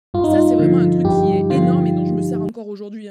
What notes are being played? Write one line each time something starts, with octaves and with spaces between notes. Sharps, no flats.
G2 F4
D#4
F4
D3 F3
G2 G4
D3 F3 F4